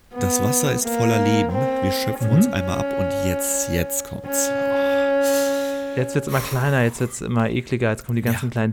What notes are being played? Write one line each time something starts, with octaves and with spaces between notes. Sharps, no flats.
B3
A#3
C4
C#4
C#4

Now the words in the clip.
Das Wasser ist voller Leben. Wir schöpfen Mhm. uns einmal ab und jetzt, jetzt kommt's. Oh. Jetzt wird es immer kleiner, jetzt wird es immer ekliger, jetzt kommen die ganzen kleinen